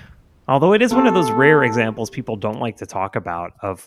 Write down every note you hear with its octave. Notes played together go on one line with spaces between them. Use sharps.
B3 C4 G4 A4